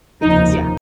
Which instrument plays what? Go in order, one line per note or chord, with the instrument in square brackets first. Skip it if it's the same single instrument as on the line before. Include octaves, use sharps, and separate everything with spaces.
[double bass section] F1 D#2 C#3 F3 A#3 [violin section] D#4